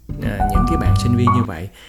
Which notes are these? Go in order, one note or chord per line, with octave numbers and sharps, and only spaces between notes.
D3
E3
E3 F#5
F#3 D6
F#3
G2
C#6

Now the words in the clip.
ờ, những cái bạn sinh viên như vậy?